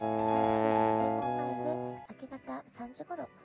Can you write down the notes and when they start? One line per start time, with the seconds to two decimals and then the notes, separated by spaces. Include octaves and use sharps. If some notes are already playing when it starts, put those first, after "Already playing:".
Already playing: A2 E5 F5 G#5
0.19 A5
0.28 G#5
0.36 F5
0.44 G#5
0.54 A5
0.71 G#5
0.76 A5
0.99 F5
1.22 B2 G#5
1.56 B2